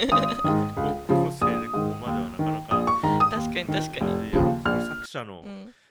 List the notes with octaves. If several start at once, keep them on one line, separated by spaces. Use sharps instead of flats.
G#1 D#6
G#2 D#3
C#2
C#3 F3
A#1 D#6
G#2 D#3
D#2
D#3
A#1 D#6
C#6
G#2 D#3 A#5
D#6
D#2
D#3
F1
D#2 C#3 F3
A#1 F6